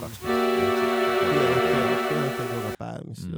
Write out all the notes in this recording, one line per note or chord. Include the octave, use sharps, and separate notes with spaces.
A#3 F#4 G4 D5 E5 F#5